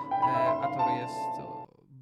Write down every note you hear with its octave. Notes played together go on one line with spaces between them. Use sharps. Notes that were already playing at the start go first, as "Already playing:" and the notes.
Already playing: B5
G5
B5
E5
C6
F5
A5